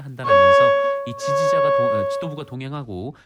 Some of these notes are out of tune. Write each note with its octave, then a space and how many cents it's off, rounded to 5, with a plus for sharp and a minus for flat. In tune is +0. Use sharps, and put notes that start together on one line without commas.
C#5 +10
C#5 +0